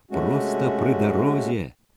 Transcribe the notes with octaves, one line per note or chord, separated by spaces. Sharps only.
C3 G#3 A3 C#4 F#4